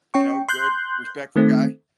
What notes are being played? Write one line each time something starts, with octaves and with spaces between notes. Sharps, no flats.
C#4 G5 C#6
C6 F#6 G6
D#3 A3 C4